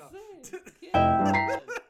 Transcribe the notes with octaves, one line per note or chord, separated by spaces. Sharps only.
F1 E4 D#5 E5 G5
G2 G3
A#5 B6 C7